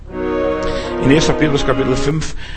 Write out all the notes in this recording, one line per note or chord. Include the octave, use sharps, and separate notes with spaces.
F#3 B3 D#4 A#4 C#5
F3 B3 D#4 A#4
G#3 C#4 G#4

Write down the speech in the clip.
In 1. Petrus Kapitel 5,